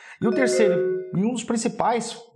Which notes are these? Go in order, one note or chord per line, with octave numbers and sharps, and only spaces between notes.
F#4
D#5
F#4
C5
F#4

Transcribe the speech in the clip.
E o terceiro, e um dos principais